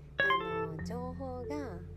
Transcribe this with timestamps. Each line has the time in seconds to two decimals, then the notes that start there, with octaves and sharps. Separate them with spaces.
0.20 C#5
0.30 C6
0.40 A4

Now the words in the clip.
あの情報が